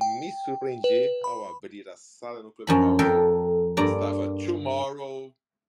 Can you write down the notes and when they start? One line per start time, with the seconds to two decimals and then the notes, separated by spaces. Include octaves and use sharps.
0.01 G5
0.84 B4
1.24 B5
2.67 F#2 F3 B5
2.99 F2 A4 A#4 G5
3.77 G2 A#3 D5 A#5